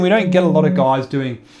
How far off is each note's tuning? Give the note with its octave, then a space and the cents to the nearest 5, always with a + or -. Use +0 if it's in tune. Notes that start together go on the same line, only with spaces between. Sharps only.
F#3 -20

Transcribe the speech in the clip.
We don't get a lot of guys doing